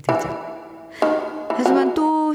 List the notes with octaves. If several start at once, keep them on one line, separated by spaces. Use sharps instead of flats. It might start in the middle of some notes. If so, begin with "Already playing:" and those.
E3
D#3
E3
F#3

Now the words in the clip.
되죠. 하지만 또